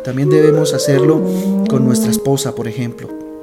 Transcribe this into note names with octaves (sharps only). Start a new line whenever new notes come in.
F#4
A4
B4
C5
D5
F#4
E4
F#3
G3
A3